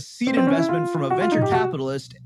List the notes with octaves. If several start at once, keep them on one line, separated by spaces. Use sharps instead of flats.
C4
C4
C#4
E4
F4
F#4
F4
D#4
G4
F#4